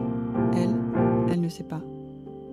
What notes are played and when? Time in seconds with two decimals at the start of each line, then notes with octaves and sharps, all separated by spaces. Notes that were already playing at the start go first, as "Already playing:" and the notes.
Already playing: C2 A#2 F3 A#3 G4
0.34 C2 A#2 F3 A#3 G4
0.93 C2 A#2 F3 A#3 G4